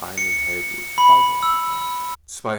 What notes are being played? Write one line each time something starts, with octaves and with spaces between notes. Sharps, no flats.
C#7
B5
E6